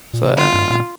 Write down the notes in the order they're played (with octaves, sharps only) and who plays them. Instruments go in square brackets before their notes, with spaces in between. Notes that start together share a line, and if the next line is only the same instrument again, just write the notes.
[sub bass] A#2
C3
[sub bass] D3 [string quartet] F4
[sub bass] G2
A#2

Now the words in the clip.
Så